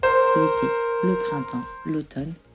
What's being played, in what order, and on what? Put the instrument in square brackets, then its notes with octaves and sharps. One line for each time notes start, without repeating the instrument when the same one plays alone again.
[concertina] A#4 [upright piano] C5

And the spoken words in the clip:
L'été, le printemps, l'automne